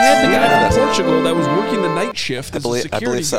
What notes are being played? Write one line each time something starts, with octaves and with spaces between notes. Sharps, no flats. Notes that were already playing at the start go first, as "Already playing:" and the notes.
Already playing: E5 G5
D3 A3 C4
D3 F3 A3 F5 A5
E3 A3 D4 A4 C5
G3 C4 A4 C5
F3 A3 D4 A4 C5
G3 D4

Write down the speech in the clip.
we had the I guy believe from that's him. Portugal that was working the night shift I as believe- a I security believe so.